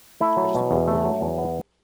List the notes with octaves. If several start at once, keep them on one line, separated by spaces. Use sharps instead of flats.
A3 E4
F#3
B2
E2
A3
F#3
E2
B3